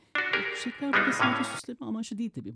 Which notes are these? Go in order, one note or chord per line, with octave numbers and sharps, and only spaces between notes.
D4 F#4
G4 G#4 A#4
G3 G#3 B3 D4 D#4 F4
A2 C3 A#3 C#4 F5 G#5